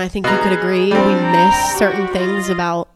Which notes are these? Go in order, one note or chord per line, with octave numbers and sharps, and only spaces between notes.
B2 G#4 A#5
G3 C4 D4 F4
G5 A#5
F#4 G4
F4 D#5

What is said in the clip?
I think you could agree, we miss certain things about